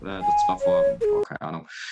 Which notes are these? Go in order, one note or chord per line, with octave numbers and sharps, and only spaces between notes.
G#5
C#5
A#4
G#4